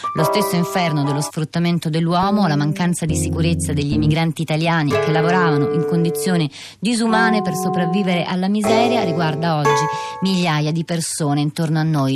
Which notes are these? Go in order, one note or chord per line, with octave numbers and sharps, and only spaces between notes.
D6
G3 D#4 E4 C#5
B5 D6
D4 G#5 B5
G3
F2 D#3 F3
D2 A2 D#3
D3 G#4 E5
F#3 F#4 G#4 F#5 C6
A2 C3
A4 B4 C#5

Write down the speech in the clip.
Lo stesso inferno dello sfruttamento dell'uomo, la mancanza di sicurezza degli emigranti italiani che lavoravano in condizioni disumane per sopravvivere alla miseria riguarda oggi migliaia di persone intorno a noi.